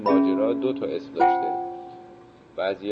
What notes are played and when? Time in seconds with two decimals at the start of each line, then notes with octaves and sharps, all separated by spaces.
0.06 C#4 G#4 E5 B5
1.20 F4 C5 F#5 G5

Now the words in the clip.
ماجرا دو تا اسم داشته. بعضی